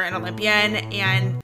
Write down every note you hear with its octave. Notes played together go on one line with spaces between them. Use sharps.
A2
A2
B2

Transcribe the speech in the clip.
an Olympian and